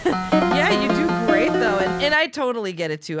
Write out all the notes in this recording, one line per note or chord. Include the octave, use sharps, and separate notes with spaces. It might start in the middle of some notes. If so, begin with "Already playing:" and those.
F#3
F#3 D#4
F4
F3 F#4
G#3
F3 F4
F3
D#4 F4
F3
F#4
F3
F#4
F3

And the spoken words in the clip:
yeah, you do great though, and and I totally get it too.